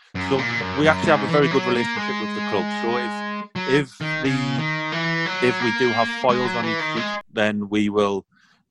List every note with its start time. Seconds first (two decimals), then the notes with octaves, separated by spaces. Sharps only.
0.15 F#2
0.38 A#2
0.61 F#2
0.84 F#2
1.06 G#2
1.28 E3
1.42 E3
1.51 F#3
1.75 A#3
1.96 G#3
3.56 F#3
4.01 D#3
4.25 C#3
4.58 D#3
4.92 E3
5.26 F#3
5.60 A#3
6.29 G#3
6.45 F#3
6.63 E3
6.79 D#3
6.97 G#3